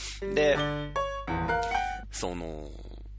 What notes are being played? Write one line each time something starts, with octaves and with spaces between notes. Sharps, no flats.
G3
D3 D5 G7
C#5
D#1 E2
A#4 F5 F#6
F#5 G5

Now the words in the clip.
で、その、